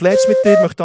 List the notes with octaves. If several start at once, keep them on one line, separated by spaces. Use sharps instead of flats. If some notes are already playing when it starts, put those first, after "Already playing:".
C5
D#5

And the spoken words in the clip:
letztes mit dir möchte